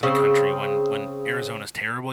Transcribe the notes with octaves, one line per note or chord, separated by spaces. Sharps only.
C#3 C4